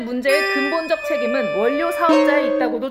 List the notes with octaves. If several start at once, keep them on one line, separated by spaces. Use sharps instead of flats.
G4 A6 D#7
D5
D#4 C5 C#5